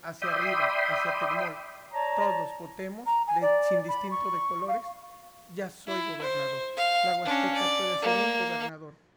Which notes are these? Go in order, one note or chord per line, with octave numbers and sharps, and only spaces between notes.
D5 E5 G5 B5 C6 D#6
C#5 D5 A5 A#5
A#5
G#5
D5
B5
C#6
F5
E4
C5
F5
C#4 D4
D5
A#3